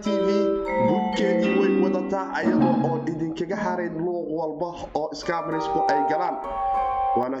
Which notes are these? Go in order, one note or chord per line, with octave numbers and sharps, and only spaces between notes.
E4 G4 D5 B5 E6
G3 A3 C5 A#5
F#5 A5
F#3 A3 E4 B4 C5
G3 B3 C#4 D#4 F4 G4
F#3 G3 A3 A#3 D#4
C#3 A#3 C4 G#5
G#3 A3
D5
G4 A#4 D#6
A#4 E5
C#5 G5
C5 C#5 F#5 G5